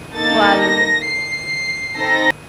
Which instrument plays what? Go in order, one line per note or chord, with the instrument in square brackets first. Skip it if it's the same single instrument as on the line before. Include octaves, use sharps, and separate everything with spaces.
[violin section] A#3 D#4 A4 A6
A#6
C7
C4 D#4 A4 A#6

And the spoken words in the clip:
O al